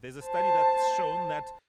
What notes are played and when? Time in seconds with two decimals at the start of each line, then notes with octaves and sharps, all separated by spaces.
0.25 C5 A5